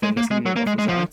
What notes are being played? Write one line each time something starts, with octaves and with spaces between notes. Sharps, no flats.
G#3
A#3
G#3
F#3
A#3
G#3
G#3
F3